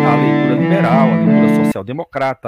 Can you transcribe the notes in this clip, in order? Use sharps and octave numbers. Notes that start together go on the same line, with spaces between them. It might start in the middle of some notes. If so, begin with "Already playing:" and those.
Already playing: D3 G#3 B3 E4
E4
E3 F3
A3
D3 A3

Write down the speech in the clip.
a leitura liberal, a leitura social-democrata,